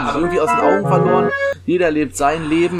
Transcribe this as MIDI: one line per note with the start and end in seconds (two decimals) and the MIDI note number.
0.23 0.38 65
0.47 0.58 58
0.47 0.58 77
0.47 0.58 83
0.47 0.58 88
0.61 0.76 62
0.61 0.76 69
0.61 0.76 72
0.83 1.05 49
0.83 1.05 52
1.06 1.29 44
1.06 1.29 49
1.06 1.29 52
1.06 1.29 58
1.06 1.29 66
1.06 1.29 68
1.29 1.48 73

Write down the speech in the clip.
Ist aber- irgendwie aus den Augen verloren. Jeder lebt sein Leben.